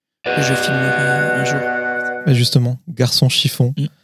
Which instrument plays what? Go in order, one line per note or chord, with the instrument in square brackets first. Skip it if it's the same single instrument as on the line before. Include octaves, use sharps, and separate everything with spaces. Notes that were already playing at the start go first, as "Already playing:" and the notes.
[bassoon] B2 [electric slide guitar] B4 D5 [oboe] F#5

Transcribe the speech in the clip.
que je filmerai un, jour. Bah, justement, Garçon chiffon, mm.